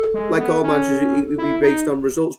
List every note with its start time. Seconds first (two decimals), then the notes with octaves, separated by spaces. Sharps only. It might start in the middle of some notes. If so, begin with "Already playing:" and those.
Already playing: A4
0.14 G#3
0.39 B3
0.63 C#4
1.38 E4
1.63 D#4